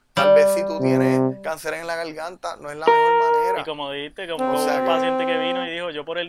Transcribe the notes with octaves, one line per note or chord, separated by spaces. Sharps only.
G3
C3
A#4
C4